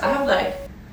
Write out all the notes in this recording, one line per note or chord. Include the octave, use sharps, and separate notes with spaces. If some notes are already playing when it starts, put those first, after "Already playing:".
C#5